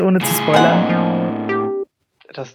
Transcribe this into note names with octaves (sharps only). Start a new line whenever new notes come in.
A2 C#3 F4 G#4
G#3 A#3 C4 D4 F#5
F3
G4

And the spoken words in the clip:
ohne zu spoilern. Boah. Das,